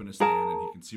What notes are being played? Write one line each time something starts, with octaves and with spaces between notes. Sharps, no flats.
G#4 A#4 A5